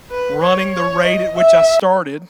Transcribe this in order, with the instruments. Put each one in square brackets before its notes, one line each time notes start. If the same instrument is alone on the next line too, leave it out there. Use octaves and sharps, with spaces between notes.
[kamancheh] B4
C#5
C#5
D#5
E5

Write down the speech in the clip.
running the rate at which I started,